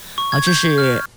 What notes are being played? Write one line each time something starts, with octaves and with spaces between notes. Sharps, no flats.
C#6
G#6
G6
F6